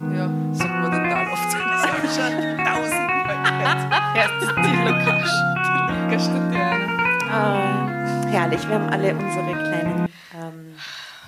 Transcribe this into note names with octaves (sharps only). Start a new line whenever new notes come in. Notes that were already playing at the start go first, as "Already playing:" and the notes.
Already playing: D#3 G#3 B3
F3 B3 F#4
D#4
F4
F#4
G#4
F#4
D#3 A#3 C#4 D#4
F#4
D#4
F4
F#4
C#3 F#3 C#4 F#4
G#4
G#4
A#4
C#3 F3 B3 G#4
F4
D#5
D#5
F5
F#4
F3 A#3 C#4 D#4
F4
A#4
A#4
A#4
B4
C#3 G#3 B3 A#4
F#4
F4
D#3 A#3 C#4
F4
D#4
F3 G#3 B3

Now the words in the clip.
Ja, sagt man total oft. Das habe ich schon tausendmal gehört. Heißt die Lukas. Die Lukas Tatjana. Äh, herrlich, wir haben alle unsere kleinen ähm,